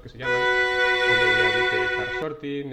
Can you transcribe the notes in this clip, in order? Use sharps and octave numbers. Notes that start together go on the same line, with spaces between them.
F#4 B4